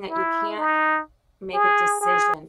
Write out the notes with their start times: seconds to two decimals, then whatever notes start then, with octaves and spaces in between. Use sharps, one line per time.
0.10 E4
0.57 D#4
1.54 G#4
2.01 G#4